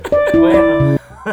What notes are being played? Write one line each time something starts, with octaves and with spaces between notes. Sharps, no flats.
D5
E4
D5
C#3